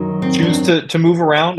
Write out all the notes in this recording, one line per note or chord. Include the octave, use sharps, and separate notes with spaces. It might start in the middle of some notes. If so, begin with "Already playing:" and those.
Already playing: F#2 D#3 F#3
C4
C4 D4